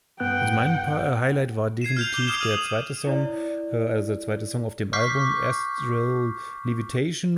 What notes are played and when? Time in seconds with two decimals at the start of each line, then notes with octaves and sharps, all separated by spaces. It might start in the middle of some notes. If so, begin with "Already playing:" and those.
0.20 G2 B3 F#5 G5 F#6
1.82 G#6 C7 D#7 E7
1.97 F6 G6 F7
2.14 D6 G7
2.28 D6 D#6 F6 C7 E7 F7
2.41 F6 D#7 F#7
3.07 E4 C#5 D5
4.93 C#6 D6 F6 G6 B6 C7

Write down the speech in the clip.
Also mein äh, Highlight war definitiv der zweite Song, äh, also der zweite Song auf dem Album, Astral Levitation.